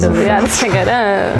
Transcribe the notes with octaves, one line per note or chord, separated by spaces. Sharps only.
A3
C5
F#4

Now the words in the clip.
So ja, das